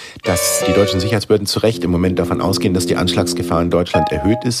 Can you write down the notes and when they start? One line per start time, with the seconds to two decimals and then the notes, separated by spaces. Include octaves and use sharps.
0.26 A#4 C#5 D5
0.62 F#4 B4
1.74 F2
3.94 D#5 G#5